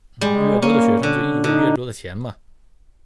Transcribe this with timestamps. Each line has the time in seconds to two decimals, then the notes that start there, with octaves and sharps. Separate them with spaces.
0.21 G3 G#3
0.62 A#3 C#4
1.03 D3
1.44 D3 D#4